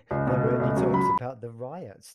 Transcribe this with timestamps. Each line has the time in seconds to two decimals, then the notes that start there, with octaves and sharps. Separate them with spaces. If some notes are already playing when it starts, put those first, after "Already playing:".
0.11 C#2
0.27 B2
0.43 A3
0.60 C#2
0.77 F#3
0.93 F#3 B5